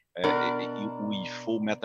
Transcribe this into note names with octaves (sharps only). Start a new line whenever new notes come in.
B2 D4 A#4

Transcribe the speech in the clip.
euh, où il faut mettre